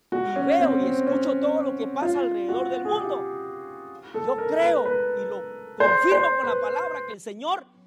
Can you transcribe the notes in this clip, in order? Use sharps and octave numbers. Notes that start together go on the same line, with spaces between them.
F#4
C#4
C4
C4
C#4
F4
F#4
G#4
G4
A4
A#4
B4
B4
C5
C5
B4